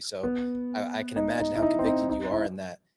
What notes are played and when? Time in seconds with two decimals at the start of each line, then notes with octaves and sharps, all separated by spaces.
0.23 B3
1.16 D#4
1.40 D#4
1.56 E4
1.62 D#4
1.79 C4
1.86 D#4
2.09 D#4
2.31 E4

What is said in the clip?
So I, I can imagine how convicted you are in that.